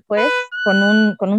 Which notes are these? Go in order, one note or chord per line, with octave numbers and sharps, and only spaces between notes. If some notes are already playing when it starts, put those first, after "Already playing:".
B4
F#6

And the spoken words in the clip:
juez, con un, con un